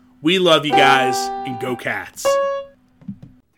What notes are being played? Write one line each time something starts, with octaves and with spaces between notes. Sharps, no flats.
B3 G4
C#5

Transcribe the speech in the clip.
We love you guys, and go cats.